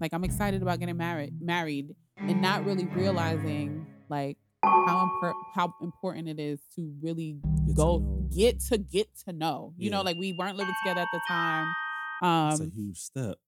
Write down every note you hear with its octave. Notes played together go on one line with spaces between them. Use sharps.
B2 E3
D3 G3
G#2 C#3
A5 C#6
C2 D#3 G3
F7
A5 C#6 G6 C#7 F#7
A#5 C#7
D#6 G6 A#6 D#7 G7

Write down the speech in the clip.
Like I'm excited about getting married, married, and not really realizing like how impor- how important it is to really get to go know get to get to know. You know, like we weren't living together at the time. it's a Um, huge step.